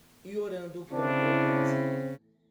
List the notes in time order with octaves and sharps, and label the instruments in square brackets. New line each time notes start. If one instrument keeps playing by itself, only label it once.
[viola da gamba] C#3 [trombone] C4 [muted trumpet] D4 [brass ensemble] E4